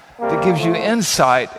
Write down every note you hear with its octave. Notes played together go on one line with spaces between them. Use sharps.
C3 G3 A#3
A2 F3 A3